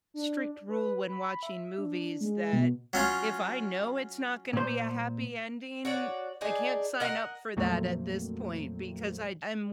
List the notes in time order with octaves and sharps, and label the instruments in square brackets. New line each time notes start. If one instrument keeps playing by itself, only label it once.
[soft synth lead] D4
B4
B5
E5
D4
G#3
B2
[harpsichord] F#3 C#4 F4
[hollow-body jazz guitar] A#2 C5
[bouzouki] F#4 C#5 D5
D4 D#4 G#4
A#4 D#5 F#5
[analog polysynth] F2 A#2 F#3 A3 A#3 C4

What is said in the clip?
strict rule when watching movies that if I know it's not going to be a happy ending, I can't sign up for that at this point because I, I'm